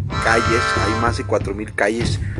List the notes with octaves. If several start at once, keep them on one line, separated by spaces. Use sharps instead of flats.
G3 A3 C4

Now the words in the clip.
calles. Hay más de 4.000 calles